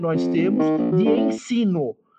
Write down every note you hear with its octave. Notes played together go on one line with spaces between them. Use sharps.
F2
G#1
D#3
A#1
F#3
G2
A2